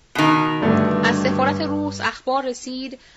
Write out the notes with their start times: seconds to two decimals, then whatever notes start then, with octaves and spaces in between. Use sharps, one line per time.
0.15 B2 D#3
0.62 G2 D3 A3 D4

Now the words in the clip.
از سفارت روس اخبار رسید